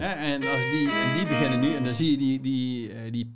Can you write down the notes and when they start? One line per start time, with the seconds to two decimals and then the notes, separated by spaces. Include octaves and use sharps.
0.42 A#4
0.88 G#3 E4
1.26 A#3 D#4
1.63 A#3